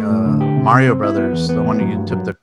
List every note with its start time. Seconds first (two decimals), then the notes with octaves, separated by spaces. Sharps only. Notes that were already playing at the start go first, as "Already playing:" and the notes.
Already playing: A3
0.10 A2
0.25 D3
0.41 G4
0.56 C3
0.71 C3
0.88 C4
1.03 E4
1.18 B3
1.33 E2
1.49 B3
1.64 A2
1.80 F#3
1.96 G2
2.10 F#3